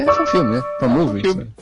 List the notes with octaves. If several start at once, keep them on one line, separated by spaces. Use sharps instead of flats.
D5 C#6 E6